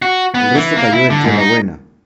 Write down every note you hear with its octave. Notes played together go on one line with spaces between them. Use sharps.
F#4
B3
E3
A#3
E4
D3
G#2
D#4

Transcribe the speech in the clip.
El resto cayó en tierra buena,